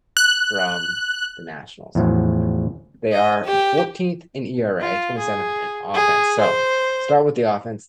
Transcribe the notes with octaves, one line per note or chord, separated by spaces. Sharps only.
F#6
E2 A2 F3 F#3
D#5
G4
F4
G#4
G#4
C5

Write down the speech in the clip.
from the Nationals. They are 14th in ERA, 27th in offense. So start with the offense.